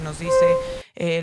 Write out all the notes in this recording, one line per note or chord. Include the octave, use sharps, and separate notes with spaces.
C5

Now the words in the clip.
nos dice eh,